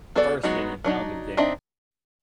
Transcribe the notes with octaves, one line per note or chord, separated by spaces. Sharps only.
B3 F#4 G#4 A4 D5
F#3 G#3 B3 D#4 F#4
F#3 D4 D#4
C4 D4 D#4 D#5 E5